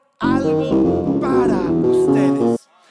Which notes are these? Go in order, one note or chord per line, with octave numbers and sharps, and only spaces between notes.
F#1
D#3
C2
F2
C#2
C#2
B2
G1
E2
B2
C#3
A#2